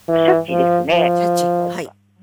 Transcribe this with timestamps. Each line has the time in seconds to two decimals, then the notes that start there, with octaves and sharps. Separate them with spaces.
0.09 E3
0.50 F3
0.91 F3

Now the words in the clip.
シャチですね、シャチ。まずははい。うん